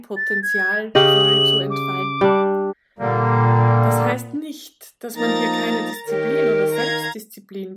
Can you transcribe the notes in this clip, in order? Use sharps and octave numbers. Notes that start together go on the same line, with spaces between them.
A6
G#6
C#3 G4 D#5 F#7
D6
G3 D4
A#2 D3 G3 A#3
F3 A#3 D#4 A#4 A#5 A6
D#3 G4 A#4 C#5
F5 A#5 G#6